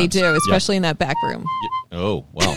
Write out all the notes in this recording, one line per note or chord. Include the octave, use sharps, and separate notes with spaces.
F6
D6
A#5
C6
A#5
C6